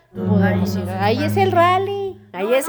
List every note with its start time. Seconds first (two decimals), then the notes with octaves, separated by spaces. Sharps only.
0.14 G#2 F#3
0.51 G2
0.88 G#2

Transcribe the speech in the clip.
Tú- Podemos ahí ir. nos Ahí es el rally. Ahí No, es